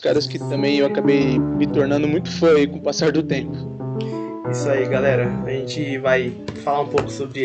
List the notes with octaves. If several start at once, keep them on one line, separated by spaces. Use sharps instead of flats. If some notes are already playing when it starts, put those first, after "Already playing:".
C3
C3
C3
G#3
G#3
G#3
D3
D2
D3
C2
B2
B2
F2
F2
F2
D3
D4
G#3
E2
D3
E2
C3
G#3
C3
A3
E4
E4
B2
D4
B2
C2
B2
C2
B2
B2
B2
C4
F2
G#3
D4
A3
D4
B3
A2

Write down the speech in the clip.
caras que também eu acabei me tornando muito fã aí com o passar do tempo. Isso aí, galera. A gente vai falar um pouco sobre